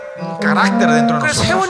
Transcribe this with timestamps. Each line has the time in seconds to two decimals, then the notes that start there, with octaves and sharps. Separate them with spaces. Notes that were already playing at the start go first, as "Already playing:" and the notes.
Already playing: C5 D5
0.17 E3
0.39 G#3 B4 C#5
0.51 B4
0.55 G3
0.62 B4 C#5
0.70 A#3 C5 D5
0.85 C#5 D#5
1.32 A3